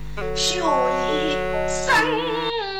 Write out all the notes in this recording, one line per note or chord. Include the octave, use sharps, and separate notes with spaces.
G#3
F#3 A4
D#5 A5 C#6
A4
D#5 A5 C#6
E3 D#4
D#3
E3